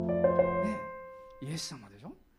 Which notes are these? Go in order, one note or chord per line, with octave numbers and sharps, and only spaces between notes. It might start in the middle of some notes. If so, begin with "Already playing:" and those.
Already playing: F2 F3 A3
D5
C5
C5